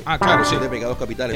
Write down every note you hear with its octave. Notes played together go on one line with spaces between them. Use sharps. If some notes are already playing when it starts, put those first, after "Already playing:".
G3
C3
D4